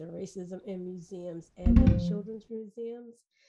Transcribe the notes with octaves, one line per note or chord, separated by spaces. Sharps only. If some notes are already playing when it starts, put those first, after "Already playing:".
A#3
C4
F3